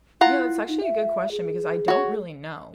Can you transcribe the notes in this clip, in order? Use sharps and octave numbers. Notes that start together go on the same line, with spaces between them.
E4 F4 F#5 A#5
D#4
E5
G#4
F#4 C#5